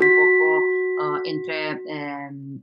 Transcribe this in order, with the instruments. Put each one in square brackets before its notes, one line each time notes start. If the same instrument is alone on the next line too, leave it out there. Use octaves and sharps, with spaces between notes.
[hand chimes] F#4 B6